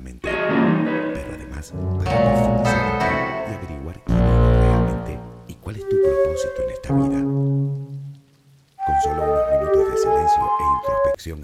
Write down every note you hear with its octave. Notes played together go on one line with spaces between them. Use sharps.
F#4 G#4 D#5
E3 G3 A#3 C#4 F4
D#4
B4 C#5
F#2 D3
B1 A#2 F#3 G#3
B3 A4 C5
C3 E4 F#4
A#1
G4
C#5
C5
C#3
G5
A4
D#5
G4
A4
G#5
C6
C#5